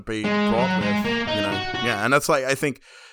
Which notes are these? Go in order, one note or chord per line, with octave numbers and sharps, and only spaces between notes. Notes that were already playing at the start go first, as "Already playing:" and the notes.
G#3
F#3
G#3
A#3
D#4
F#4
F#4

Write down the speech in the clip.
be brought with you know yeah and that's like i think